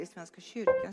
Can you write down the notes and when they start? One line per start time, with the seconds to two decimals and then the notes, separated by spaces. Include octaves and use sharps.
0.67 C5